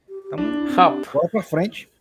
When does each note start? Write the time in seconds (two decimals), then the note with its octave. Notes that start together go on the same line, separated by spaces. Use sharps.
0.09 G4
0.23 G4
0.38 D4 E4
0.53 E4
0.67 C4
0.83 G4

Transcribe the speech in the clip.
Então, bora para frente.